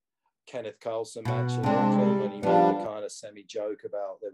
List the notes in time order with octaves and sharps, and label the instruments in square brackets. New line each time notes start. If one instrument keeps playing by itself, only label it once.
[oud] B2 F#4
[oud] C3 G#3 [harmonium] C4 D4
[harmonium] G3
[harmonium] F3 G3 D4 [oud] B3 F4